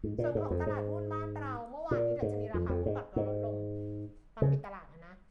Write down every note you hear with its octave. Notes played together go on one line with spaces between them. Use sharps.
G#2
A#2
G#2
F2
G#2
A#2
G#2
F2
F2
G#2
G#2
C#3